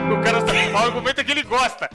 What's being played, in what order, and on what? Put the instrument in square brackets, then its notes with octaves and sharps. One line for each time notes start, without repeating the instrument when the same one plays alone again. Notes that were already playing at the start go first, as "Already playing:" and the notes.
Already playing: [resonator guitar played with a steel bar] G#2 E3 G3 C4
[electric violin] A4